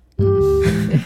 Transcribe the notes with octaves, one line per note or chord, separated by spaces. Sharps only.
G2 G4
D2
A2 E3 G#3